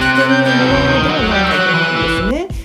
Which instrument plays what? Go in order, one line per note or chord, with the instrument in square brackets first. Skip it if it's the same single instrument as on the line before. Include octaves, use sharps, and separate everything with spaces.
[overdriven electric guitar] C3 [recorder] F#6
[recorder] F#6
G6
[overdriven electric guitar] G3 [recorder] G6
[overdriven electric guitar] F#3
E3
D#3
F#3
[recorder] F#6
[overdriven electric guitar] G3 [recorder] G6
[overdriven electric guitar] F#3 [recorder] E6
[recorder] F#6
[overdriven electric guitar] F#3
E3
E3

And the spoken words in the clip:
というものではないかと思うんですね。